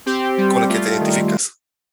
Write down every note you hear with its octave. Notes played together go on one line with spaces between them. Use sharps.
C4 G4
G3
A3 F4
D#3